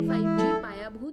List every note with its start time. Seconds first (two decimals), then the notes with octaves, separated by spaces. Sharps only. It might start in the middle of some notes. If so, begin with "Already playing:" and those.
Already playing: E3 G#3
0.08 E4
0.23 E4
0.38 F#3 A3 A4